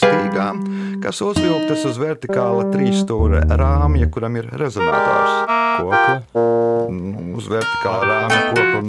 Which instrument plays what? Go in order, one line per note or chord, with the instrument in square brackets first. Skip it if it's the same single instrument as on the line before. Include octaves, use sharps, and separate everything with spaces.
[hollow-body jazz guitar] G3 G#4 B4 F5
[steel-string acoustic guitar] D#4
[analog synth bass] G3
D#2
[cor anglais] A#4
[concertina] G#3 G4 A#4 [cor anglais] D5
[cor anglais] A#3 [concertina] E5
[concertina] F4 G4 A#4 [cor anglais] G5
[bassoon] A#2
[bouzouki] A#4
[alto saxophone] G4
[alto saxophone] A3 [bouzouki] B3 D#4 G5
[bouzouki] F3 [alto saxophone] F#4